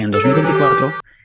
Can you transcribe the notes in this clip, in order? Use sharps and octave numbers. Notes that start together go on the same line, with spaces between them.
A4
F#3
G4
E3
G4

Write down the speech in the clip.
en 2024